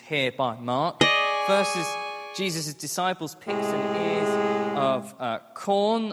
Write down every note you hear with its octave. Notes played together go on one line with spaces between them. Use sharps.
G#4 D5 D#5 G#5 C#6
A2 C3 G#3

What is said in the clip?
here by Mark. First is Jesus' disciples pick some ears of uh, corn